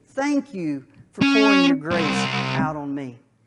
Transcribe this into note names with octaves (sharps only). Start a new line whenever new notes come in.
C#4
C2